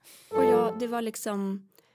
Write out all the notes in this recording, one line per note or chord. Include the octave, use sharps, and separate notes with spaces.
G2 F3 A4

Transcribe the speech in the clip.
Och jag, det var liksom